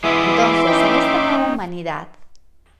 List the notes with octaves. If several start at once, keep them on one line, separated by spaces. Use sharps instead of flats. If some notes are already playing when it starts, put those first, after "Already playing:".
E3 G#3 B3 E4 E5 C6 D6 D#6
C#4 D#4 G5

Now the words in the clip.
Entonces, en esta nueva humanidad,